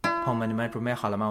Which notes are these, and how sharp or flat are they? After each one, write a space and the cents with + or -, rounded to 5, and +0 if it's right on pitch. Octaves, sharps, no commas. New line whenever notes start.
E4 +45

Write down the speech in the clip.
朋友们，你们准备好了吗？